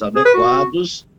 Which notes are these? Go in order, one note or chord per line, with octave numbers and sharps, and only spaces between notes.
G#4
B4
F#4